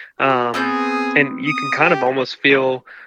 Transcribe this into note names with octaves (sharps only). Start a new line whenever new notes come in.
F#4
B3 C4 G#4 G6
D#6
G4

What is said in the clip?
um, and you can kind of almost feel